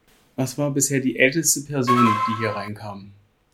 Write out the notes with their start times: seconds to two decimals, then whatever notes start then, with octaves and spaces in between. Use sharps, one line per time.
1.88 C#6
1.96 E6
2.05 C6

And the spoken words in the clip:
Was war bisher die älteste Person, die hier reinkam